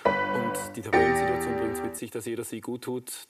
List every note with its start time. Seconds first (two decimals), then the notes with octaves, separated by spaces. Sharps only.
0.05 G1 B4 B6
0.93 E2 G4 A6 A#6 C#7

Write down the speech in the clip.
und die Tabellensituation bringt es sich, dass jeder Sieg gut tut.